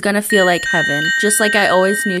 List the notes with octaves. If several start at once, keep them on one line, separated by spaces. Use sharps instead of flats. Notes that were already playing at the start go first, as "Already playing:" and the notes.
A#6 F#7
G6
A#6 F#7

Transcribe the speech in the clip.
gonna feel like heaven, just like I always knew